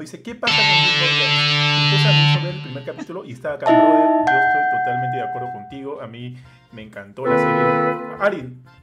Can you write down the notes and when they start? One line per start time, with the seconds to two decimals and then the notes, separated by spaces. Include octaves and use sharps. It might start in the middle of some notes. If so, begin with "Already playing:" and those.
0.48 D3 A4
3.66 D#4 E4 D#5 E5 A5
4.27 F#5 G6
7.23 D#3 A#3 C4 F4 A4 B4